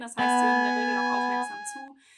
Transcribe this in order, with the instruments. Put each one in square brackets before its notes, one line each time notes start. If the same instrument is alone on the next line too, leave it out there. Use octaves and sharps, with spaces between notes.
[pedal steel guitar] B3 [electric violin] G#5